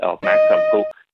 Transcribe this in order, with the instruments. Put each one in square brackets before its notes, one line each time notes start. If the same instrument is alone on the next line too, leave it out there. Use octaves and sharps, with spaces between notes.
[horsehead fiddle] D#5